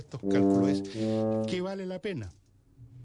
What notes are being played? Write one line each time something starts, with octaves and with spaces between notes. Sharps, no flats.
G2
A2